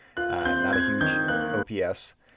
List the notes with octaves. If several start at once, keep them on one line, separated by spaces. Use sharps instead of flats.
F4 F#6
F#6
C4 G6
C4 G#6
D#3 G6
A#3 F#6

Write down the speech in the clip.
Uh, not a huge OPS,